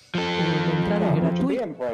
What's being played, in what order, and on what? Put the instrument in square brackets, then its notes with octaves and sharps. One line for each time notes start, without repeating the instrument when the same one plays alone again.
[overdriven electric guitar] F3 A4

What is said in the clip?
Eh, la entrada Ah, es gratuita.